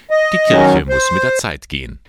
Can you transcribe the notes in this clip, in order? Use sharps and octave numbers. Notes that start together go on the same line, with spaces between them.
D#5
D#3 F#3 C#4
C5